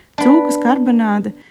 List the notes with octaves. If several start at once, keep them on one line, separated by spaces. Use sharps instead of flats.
B3 D4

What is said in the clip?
cūkas karbonāde,